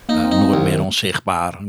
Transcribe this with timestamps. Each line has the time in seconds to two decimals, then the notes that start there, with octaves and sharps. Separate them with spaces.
0.09 A#3 D#4
0.23 C4
0.32 D#4
0.38 C4
0.53 C2 D#3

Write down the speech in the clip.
uh, nooit meer onzichtbaar.